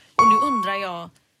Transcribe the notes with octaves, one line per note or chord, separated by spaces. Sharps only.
C#6